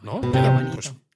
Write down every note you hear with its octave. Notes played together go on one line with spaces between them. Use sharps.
B2
C3